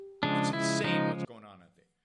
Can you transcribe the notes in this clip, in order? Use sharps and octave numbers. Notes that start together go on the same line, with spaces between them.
C#3 F3 G#3 D4
E4
C#3 F3 G#3 D#4